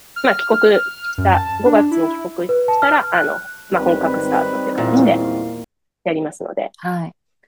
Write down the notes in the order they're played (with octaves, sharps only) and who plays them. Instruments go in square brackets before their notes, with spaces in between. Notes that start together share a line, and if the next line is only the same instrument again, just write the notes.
[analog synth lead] F6
F#2
A5
D4
E4
[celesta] B4
A5
F6
F#6
[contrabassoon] G#1 [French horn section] D#3 G3 C4 [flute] B4
[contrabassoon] E2 [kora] A#2 [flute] F5